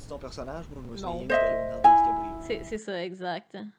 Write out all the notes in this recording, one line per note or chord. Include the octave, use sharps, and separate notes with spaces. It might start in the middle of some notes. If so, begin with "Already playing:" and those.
C5 D#5 E5
E4 G#5